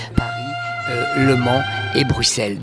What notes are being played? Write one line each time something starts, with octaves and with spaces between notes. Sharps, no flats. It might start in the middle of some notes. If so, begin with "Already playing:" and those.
Already playing: A#2
F5
G#2 F5
C#3
C3
A#2
G#2
G2 G5
G#2
G2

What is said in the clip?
Paris, euh, Le Mans et Bruxelles.